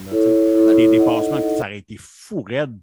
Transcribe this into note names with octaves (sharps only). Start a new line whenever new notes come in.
E4 A4 C#5
E4 A4 C#5
D#4 A4 D#5 F#5
D#4 A4 D#5 F#5